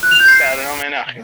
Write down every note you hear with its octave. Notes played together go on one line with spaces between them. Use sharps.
F#6
F7
G6
C7